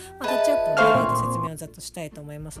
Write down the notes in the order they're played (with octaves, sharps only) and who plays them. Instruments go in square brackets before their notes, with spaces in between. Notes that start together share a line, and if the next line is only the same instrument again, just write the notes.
[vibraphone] G#4 D#5 E5 [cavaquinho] B4 A5
[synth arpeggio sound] A3 C5 F6 [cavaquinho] G#4 F5 C#6 [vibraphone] E5
[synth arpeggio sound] A#2 C4 [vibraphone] C6 D6